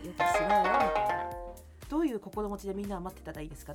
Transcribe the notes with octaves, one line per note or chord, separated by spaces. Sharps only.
F3 F4
G#3 G#4
G#3 G#4
F#3 F#4
C#4
D#3 D#4
G#3
F3